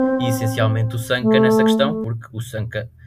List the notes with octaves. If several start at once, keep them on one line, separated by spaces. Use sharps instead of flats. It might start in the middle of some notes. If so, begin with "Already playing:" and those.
Already playing: C4
A3